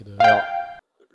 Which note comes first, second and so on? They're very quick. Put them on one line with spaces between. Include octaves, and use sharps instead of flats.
F5 G5 G6